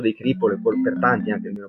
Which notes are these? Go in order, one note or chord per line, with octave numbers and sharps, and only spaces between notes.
F#3
A3
C4
F#3
A3